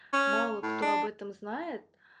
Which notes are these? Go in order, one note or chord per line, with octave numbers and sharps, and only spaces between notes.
C#4
A2
D4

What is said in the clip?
мало кто об этом знает,